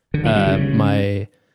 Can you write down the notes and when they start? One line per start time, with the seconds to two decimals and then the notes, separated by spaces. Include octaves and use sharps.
0.14 D3
0.25 E3
0.36 G3
0.47 C#3